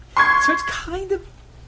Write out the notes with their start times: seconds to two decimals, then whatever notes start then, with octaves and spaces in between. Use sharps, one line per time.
0.17 C6 C#6 G#6